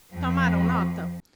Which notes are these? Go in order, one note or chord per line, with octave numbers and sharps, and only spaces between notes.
F2 F3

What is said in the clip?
tomaram nota?